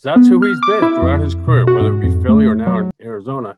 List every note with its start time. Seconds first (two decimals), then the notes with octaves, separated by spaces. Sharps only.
0.16 B3
0.42 F6
0.63 D6
0.82 E4
1.02 F2
1.47 B2
1.67 F#4
1.81 G#2
2.04 F2
2.29 A3
2.67 F#3